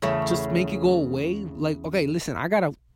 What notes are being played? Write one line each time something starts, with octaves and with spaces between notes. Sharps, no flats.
E2 C#3 A3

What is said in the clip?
just make it go away. Like okay, listen, I got a